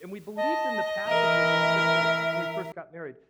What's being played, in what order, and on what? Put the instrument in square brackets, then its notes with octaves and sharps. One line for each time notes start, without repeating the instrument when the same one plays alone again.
[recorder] D#5 [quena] A5
[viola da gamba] E3 A#4 [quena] E5